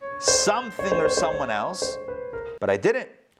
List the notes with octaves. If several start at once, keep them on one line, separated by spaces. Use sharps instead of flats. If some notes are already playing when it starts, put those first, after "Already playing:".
Already playing: C#5
C5
C#5
C5
C5
C5
C#5
C5
B4
A#4